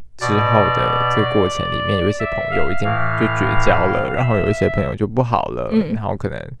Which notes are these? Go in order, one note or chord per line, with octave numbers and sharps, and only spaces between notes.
B2 D5
E5
F5
A2 E3 F5
E5